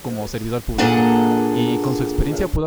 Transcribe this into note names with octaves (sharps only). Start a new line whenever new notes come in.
A#2 A#3 D4 G#4 A4 F#5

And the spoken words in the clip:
como servidor público y con su experiencia pudo